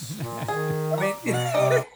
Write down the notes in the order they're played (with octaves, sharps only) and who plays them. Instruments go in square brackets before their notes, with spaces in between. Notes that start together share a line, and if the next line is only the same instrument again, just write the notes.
[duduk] A#2
[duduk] D#3 [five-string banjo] G#4
[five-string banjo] D5 A#5
[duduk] B2
[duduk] C3 [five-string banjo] G3 D#4 D#5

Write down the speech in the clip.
I mean,